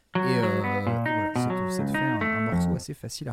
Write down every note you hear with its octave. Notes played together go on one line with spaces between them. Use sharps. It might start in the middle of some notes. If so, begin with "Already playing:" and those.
F#3
F#3
B3
A#2
D#4
B2
F#3
C#2
D#4
A3
F2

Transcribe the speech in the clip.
Et, euh, et voilà, ça te, ça te fait un, un morceau assez facile à